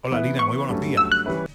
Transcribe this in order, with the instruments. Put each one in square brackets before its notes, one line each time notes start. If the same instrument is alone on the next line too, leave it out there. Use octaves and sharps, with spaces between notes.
[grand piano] E3 B3 E4 B4 E5
[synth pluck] C#6
[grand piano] G2 F#3 A3 C#4
[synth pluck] E6
F#6
[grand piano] E3 G3 C#4 E4 B4